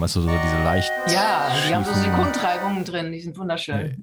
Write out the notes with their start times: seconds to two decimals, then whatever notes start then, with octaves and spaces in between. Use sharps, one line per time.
0.27 F#4 D5 D#5 G5 A#5 C#6
0.96 B3 C4 C5
1.87 D#4 D5 F#5 B5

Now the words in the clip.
Weißt du, so diese leicht. Ja, die haben so Sekundreibungen drin, die sind wunderschön.